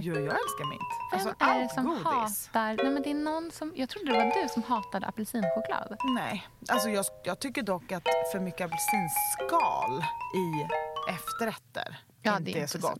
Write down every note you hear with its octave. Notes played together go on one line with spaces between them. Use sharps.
G#4 C5 F5 G#6
G6
D6
C#6
C6
B5
A#5
B5
C5 E5 G5 A#5
G4 A#4 C#5 F5
A#4 C#5 F#5 A5
G#5
A5
B5
C5 E5 G5
B5
C6
C5 D#5 G5 C6
B4 E5 G5 A#5
G#5
G#5
G5
G#5
G4 C5 F5
A5
A5
A#5
B5
A#5
A5
A#4 D#5 G5 A#5
C#6
D6
E6
F6